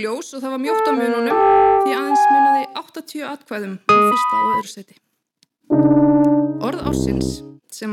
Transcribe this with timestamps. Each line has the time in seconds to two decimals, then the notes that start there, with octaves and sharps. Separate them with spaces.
0.67 A4
0.96 A#3
1.30 G4 A4
2.11 G#5
3.89 G#3 D#6
4.11 B5
5.71 C#3 D4 D#4
6.82 C2